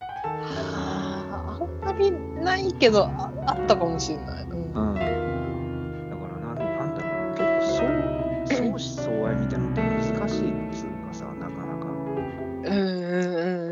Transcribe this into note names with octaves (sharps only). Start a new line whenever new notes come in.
F#5
G5
G#5
D#3 A4 A5
F#2
F#2
F#3
E2
E2
D2 A4 A5
C#3
C#3
B2
C#2
C#2
F#3 F#5
F5
F#4 F#5
C2
C2
E2
F3
E2
E5
D#3 F4 F5
C3
D#3
D#3
F#3
D#3
F#3 E4 E5
D3
E4 E5
F#3
F#3 E4 E5
C#2
E5
D#4 D#5
B2
C3 E4 E5
D#3
C3
F#3 D4 D5
C2
B2
D#3 A3 A4
F#3
F#3
E3
G2
E3
C#3
E3
C#3
G#4
F2 G4
F2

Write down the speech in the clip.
はあ、あんまりないけどああったかもしれない。うんうん。だからなんなんだろうな、結構相相思 相愛みたいなのって難しいっつうかさ、なかなか。うんうんうん。